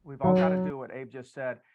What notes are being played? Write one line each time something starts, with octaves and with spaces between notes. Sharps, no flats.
F#3